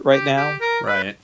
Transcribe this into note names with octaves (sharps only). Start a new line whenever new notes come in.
G4
G4
A#4
B4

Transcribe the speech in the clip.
right now. Right.